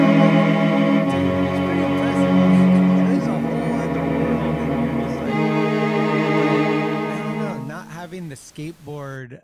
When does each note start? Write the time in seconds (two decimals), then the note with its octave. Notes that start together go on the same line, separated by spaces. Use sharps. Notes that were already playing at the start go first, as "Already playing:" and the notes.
Already playing: E3 G#3 C#4
1.07 F#2 C#3 F#3 C#4
3.18 D#2 C#3 E3
5.29 D#3 A3 D#4 G#4